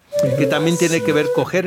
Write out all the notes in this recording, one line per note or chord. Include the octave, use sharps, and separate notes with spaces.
D5
B4
C#5
A4
B4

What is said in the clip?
Que también tiene que ver coger